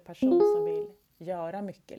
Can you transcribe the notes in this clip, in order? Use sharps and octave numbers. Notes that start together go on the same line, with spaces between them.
C4
F4
G#4